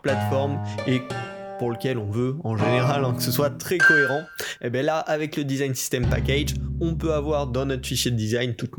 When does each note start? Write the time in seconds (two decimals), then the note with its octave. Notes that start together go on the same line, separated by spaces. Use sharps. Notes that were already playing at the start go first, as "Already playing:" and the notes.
0.08 G#2
0.78 D5
1.10 G3
2.59 E2 B2 D#4 G#4 D5
3.80 F6 G6
6.03 C#2 B2 G3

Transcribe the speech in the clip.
plateformes et pour lequel on veut en général hein, que ce soit très cohérent, et eh bien là avec le design system package, on peut avoir dans notre fichier de design toute